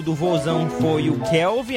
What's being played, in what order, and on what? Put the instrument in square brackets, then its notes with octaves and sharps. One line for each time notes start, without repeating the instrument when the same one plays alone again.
[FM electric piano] D#4 C#5 E5
[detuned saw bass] B3 [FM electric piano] F4 G#4 D#5
[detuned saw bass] A#2
[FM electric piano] C3
E5 G5 A5